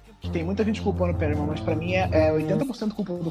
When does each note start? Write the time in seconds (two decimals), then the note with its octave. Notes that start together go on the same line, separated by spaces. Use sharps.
0.24 F2
1.09 A2
2.12 D#3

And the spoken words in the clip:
que tem muita gente culpando o Perryman, mas pra mim é, é 80% culpa do